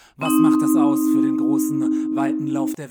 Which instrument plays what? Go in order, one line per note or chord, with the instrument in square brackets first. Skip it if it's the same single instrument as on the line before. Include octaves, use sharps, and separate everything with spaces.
[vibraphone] C4 D#4